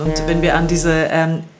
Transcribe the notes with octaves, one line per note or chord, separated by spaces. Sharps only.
D1 D#3